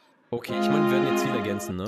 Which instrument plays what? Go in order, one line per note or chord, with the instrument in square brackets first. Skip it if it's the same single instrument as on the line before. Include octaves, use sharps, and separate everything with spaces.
[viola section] G#3 F4 D#5 [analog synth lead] C4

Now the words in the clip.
Okay, ich meine, wir werden jetzt viel ergänzen, ne?